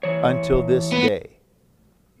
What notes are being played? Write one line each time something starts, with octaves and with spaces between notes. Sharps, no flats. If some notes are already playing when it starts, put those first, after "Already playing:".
E3 C#5
B3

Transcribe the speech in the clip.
until this day.